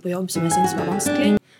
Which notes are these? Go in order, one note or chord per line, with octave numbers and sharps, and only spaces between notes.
E3
G#5
F#4
D3
G4
D4
G#3